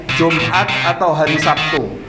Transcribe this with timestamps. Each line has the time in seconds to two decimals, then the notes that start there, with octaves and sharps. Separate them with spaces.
0.10 C3
0.40 A#2
0.54 B2
0.69 C3
1.27 C#3
1.43 D3
1.57 D#3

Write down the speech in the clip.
Jumat atau hari Sabtu,